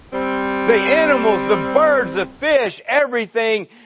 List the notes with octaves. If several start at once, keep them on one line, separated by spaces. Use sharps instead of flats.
G3 C4